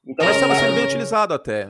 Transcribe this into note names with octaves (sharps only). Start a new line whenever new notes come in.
C#3 C#4 A#4